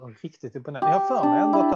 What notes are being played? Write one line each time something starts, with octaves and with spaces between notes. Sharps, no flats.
G4
D4
E4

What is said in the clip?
riktigt imponerande. Jag har för mig ändå att du